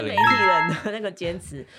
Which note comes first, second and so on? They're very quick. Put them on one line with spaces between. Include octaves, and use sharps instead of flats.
A#5 A5 G#6 E6 C7